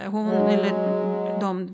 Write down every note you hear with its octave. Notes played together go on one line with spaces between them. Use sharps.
F#3 G#3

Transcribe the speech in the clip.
Hon, eller de